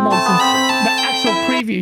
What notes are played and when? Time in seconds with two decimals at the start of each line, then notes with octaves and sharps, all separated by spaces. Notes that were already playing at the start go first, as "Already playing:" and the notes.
Already playing: C4
0.11 A3 A5
0.26 B3
0.40 C4 B5
0.54 C4
0.69 A5
0.98 G5
1.26 E4 E5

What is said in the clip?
nonsense. The actual preview.